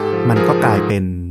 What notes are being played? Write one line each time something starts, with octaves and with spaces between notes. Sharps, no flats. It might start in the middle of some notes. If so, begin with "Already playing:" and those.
Already playing: G#2 G4 A4
F3
F3 G#4 A#4
G#2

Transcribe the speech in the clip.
มันก็กลายเป็น